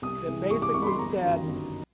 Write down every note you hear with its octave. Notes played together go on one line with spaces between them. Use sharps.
C2 D#6
C3 E3 G#3
C2 C#6
D6
C3 E3 G#3 C#6
B5
C6
G1 A#5
F#2 D#3
G1